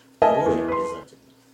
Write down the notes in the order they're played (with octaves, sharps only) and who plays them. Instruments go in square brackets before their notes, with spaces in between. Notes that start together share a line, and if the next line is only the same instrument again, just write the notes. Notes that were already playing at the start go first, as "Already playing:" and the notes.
[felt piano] A#4 B4 D#5 E5 G#5 A5
E2
B4 C6